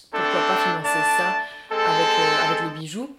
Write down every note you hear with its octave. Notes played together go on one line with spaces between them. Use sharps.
A3 C4 D4 A4
A3 D4 D5 A5
G#3 C4 A4